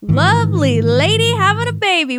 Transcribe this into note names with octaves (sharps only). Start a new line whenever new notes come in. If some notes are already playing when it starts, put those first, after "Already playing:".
G#2 D#3 E3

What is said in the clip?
Lovely lady having a baby.